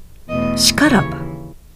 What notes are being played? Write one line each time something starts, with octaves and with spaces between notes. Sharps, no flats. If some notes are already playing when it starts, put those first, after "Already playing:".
E2 B2 A3 D#5
D#2 C#3 E3 C#5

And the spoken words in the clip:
しからば